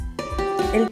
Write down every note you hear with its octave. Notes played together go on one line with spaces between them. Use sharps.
D5
G4
F#4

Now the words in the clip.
El